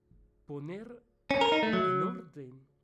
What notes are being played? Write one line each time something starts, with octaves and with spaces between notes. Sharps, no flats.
C#4
A#4
D#4
A3
F#3